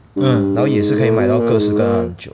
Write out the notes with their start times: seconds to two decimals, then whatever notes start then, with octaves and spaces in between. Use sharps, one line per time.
0.16 G2
0.57 G#2
0.98 A2
1.18 B2
1.39 A#2
1.52 A2
1.58 G#2
1.79 A#2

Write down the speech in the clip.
嗯，然后也是可以买到各式各样的酒。